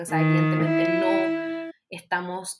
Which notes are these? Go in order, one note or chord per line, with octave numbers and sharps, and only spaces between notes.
D#3
E4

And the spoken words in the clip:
O sea, evidentemente no estamos